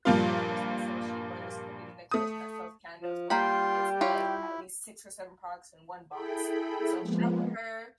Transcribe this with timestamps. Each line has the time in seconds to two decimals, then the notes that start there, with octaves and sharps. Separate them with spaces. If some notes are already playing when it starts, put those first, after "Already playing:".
0.05 G2 A#2 F3 G3 A#3 F4
2.11 A3 D#6
3.02 F3
3.30 G3 A#3 F4 G5 B5 C6
4.01 E4 F4 G4 C#5
6.10 E4 G#4 A4 G5 B5
7.01 F3 G#3 A#3 B3